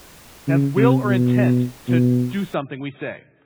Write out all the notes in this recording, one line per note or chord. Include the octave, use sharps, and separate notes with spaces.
C#3
C3
B2
B2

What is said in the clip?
have will or intent to do something we say.